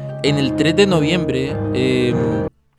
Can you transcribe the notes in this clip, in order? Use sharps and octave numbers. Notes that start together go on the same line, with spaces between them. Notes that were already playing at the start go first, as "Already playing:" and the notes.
Already playing: C#3 G#3 F4
G4
F2 C#3 G#3 D#4
F4
D#4
F1 D#2 D#3
G#1 G#2 G3 F4
D#4
F4
G4
F1 F2 D#3
G4
G4